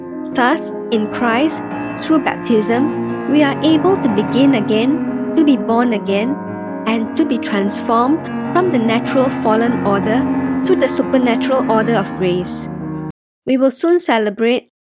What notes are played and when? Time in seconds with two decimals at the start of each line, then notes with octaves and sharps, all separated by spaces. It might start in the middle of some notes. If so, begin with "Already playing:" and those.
Already playing: F2 F3
0.12 D#4
0.32 F3
0.52 G#3
0.71 G#3
0.92 A#1
1.11 G#2
1.31 A#1
1.51 A#1
1.71 A#1
1.90 A#1
2.10 F3
2.30 F3
2.50 F3
2.69 A#2
2.89 A#2
3.09 A#3
3.29 C#3
3.48 F#2
3.68 G#1
3.88 G#1
4.09 G#1
4.28 C#3
4.48 B3
4.68 F2
4.88 B3
5.07 G#3
5.27 G#3
5.47 G#3
5.67 G#2
5.87 F#3
6.07 G#2
6.26 G#2
6.47 G#2
6.67 C#4
6.86 F#2
7.06 A#3
7.26 D#4
7.46 F#2
7.66 A#3
7.85 F#2
8.05 C#2
8.24 A#3
8.44 C#2
8.64 B2
8.84 C#2
9.04 C#2
9.24 F2
9.43 F3
9.64 F#1
9.84 F#1
10.03 F2
10.23 C#3
10.43 F2
10.63 F3
10.82 F2
11.02 F2
11.22 F2
11.42 A#3
11.63 D#2
11.81 D#2
12.01 D#2
12.22 D#2
12.41 D#2
12.61 F#3
12.81 D#3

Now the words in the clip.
Thus, in Christ, through baptism, we are able to begin again, to be born again, and to be transformed from the natural fallen order to the supernatural order of grace. We will soon celebrate